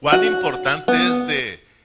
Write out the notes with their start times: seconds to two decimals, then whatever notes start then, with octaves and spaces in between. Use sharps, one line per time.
0.12 F#4
0.88 B3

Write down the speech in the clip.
Cuál importante es de